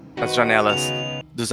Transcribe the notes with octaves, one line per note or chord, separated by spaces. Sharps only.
D#3 C4 D#4 F#4 B4
C#3 G#3 B3 D#4 F7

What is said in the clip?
as janelas dos